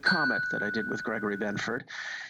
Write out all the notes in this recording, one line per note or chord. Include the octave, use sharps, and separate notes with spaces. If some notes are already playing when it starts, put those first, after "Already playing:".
F#6 G6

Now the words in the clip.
Comet that I did with Gregory Benford.